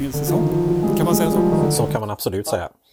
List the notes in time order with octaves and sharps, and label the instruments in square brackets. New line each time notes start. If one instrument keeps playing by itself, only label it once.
[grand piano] D3
F3
D#3
F3
F3
G#3
G3
G#3
G3
F3
D#3
D3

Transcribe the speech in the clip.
hel säsong. Kan man säga så? Så kan man absolut säga.